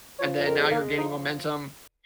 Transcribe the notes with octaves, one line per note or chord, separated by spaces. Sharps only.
F3 C#5
F2
A#4
G#3
A#3
G#3
F3 D#4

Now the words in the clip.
and then now you're gaining momentum.